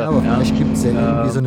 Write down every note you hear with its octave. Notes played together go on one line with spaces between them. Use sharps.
G1 E2 A3 C4